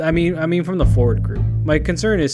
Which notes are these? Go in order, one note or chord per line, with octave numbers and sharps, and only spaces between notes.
C3
G#1 E3
A1
B1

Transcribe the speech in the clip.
I mean I mean from the forward group. My concern is